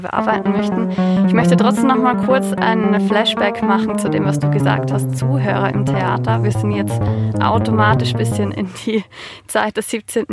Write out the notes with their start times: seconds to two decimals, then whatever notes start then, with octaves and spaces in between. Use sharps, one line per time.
0.18 A3
0.32 G3
0.45 G3
0.59 G#3
0.72 F#3
0.98 F#3
1.17 G3
1.24 F#3
1.37 E3
1.42 F3
1.59 G#3
1.77 A#3
1.94 A3
2.13 G3
2.23 G#3
2.30 G3
2.57 F#3
2.84 G3
3.10 A3
3.37 A#3
3.62 A3
3.89 G#3
4.07 D#3
4.25 D3
4.42 D3
4.60 C#3
4.78 C3
4.90 C#3
4.95 C3
5.22 C3
5.49 C3
5.75 C3
5.87 C#3
5.94 C3
6.02 B2
6.28 A#2
6.55 A2
6.73 G#2
6.90 A#2
7.01 G#2
7.07 A2
7.34 G#2
7.55 G#2
7.61 A2
7.72 G#2
7.78 A2
7.90 C3
7.96 B2
8.14 A#2
8.31 G#2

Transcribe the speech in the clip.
bearbeiten möchten. Ich möchte trotzdem noch mal kurz ein Flashback machen zu dem, was du gesagt hast. Zuhörer im Theater. Wir sind jetzt automatisch bisschen in die Zeit des 17.